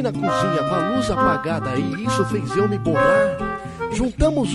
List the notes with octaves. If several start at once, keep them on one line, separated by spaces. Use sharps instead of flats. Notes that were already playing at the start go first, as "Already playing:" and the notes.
F5
C4 D#5
G4
C4
G4
C4
G4
C4 C#5
G4
A#4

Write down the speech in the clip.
na cozinha com a luz apagada e isso fez eu me borrar. Juntamos